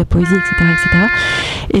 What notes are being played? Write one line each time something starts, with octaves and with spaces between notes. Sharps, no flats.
F4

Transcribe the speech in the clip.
la poésie, etc. etc. Et